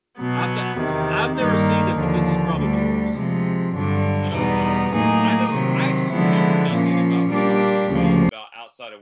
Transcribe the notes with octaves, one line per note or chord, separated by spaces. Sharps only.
B2 F#3 B3
E2 C3 D#3
G2 D#3 G3 A#3 D#4
D#2 D3 F3
D2 D3 G3
C3 F3 G#3
G2 D3 F#3
E2 B2 G3 B3 D#4
A2 F#3 A#3 D#4 G#4
C3 D#3 F#3
D3 F3 G#3 B3 E4
A#2 F3 A#3 C#4
A#2 G3 A#3 D4 G4
D2 C#3 F3 A#3